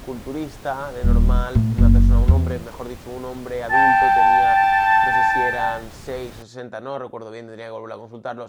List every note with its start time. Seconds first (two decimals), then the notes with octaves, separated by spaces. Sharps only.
1.03 D#1
1.55 A2
1.78 F#1
2.28 E2
3.71 G5 A5